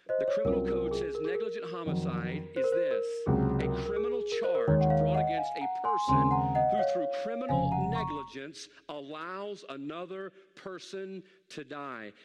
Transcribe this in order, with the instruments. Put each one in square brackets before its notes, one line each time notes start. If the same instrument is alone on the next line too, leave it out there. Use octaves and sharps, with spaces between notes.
[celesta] C5 D#5
C#5
[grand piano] C2 C3 F#3 C#4 F4 [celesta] A#4
[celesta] A#4
G#4
A#4
G#4
A#4
[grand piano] F2 D#3 F#3
[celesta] C5
A#4
C5
A#4
[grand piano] C#2 C3 F#3 [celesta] G#4
[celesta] A#4
A#4
G#4
A#4
C5
A#4
[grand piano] D#2 D#3 G#3 [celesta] C#5
[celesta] F#5
C#5 F5
D#5 F#5
F#5
F5 G#5
F#5 A#5
G#5 C6
[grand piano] D#2 C#3 G#3 C4 [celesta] G#5 C6
[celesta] F#5 A#5
D#5 F#5
C#5 F5
[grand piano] F1 F2 C#3 [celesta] F5 G#5
[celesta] F#5 A#5
A#5 C#6